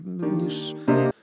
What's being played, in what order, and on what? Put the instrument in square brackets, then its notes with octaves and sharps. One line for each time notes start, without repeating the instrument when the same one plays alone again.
[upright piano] D#3 [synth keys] A#3 D4 G4
[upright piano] C3 [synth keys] A#3 D4 G4 A#4 D#5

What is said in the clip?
niż.